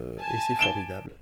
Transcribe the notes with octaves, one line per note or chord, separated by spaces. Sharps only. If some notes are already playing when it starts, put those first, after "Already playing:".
G#5 A5
D7 E7 G7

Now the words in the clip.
et c'est formidable.